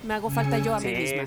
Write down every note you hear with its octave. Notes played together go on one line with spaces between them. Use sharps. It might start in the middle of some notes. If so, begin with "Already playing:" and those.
C#3 G#5 E6 C#7